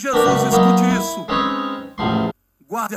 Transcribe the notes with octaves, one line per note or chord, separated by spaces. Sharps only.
B3 D4 F#4 G4 A#4
C#2 F#2 F#4 B4
F#3 A#3 B3 D#4
E4
G#3 C4 C#4 D#4 B4 C#5
A1 E2 F3 C6